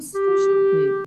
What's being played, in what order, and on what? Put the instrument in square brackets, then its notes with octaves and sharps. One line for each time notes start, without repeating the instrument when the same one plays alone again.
[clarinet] G4